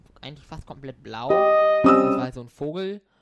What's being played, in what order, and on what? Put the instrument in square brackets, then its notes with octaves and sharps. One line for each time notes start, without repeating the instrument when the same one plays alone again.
[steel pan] G4 [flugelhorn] D#5
[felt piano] G3 D#6 E6 [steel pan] C4 C#4